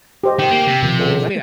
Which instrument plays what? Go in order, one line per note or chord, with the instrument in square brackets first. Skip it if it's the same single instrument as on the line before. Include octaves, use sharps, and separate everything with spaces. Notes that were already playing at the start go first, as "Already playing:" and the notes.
[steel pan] G4 C5 D#5
[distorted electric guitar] D#3 [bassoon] G4 [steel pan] G5
[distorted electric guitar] A#3
C3
[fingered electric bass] B2 D#3 F3
[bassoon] C#2 [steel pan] A4